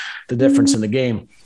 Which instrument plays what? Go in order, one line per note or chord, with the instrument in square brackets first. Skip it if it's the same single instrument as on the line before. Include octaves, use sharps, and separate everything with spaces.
[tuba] C#4